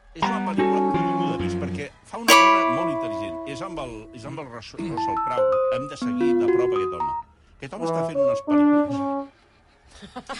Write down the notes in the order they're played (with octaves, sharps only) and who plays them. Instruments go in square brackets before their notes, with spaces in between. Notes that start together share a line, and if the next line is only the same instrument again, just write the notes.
[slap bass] G3 [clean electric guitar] B3 F#5 A#5
[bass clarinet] C#4 [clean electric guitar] D#4 F#4 A4
[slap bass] E3 F#3 [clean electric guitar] F4
[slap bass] F#2 F3
[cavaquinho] E4 C#5 B5 D6
[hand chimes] E4
A5
E6
C5
D#6
B3
F4
F#4
D#6
A#5
[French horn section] E3
C#5
D4
C#4